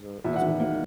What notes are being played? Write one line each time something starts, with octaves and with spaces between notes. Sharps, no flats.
E2 E5
F#5
D#3
A#3